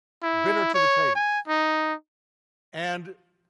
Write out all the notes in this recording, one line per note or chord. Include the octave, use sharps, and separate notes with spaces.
E4
C#5
G#5
D#4